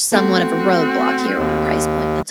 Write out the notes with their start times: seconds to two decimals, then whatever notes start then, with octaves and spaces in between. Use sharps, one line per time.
0.12 A3 B3 C4 F#4 A4
1.39 D#2